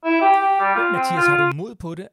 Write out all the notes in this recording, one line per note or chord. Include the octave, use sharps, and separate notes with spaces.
E4
G4
G4
G3
F4
C4
F4
F4